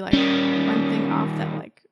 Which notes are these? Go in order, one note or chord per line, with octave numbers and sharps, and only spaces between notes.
D#3 G3 C#4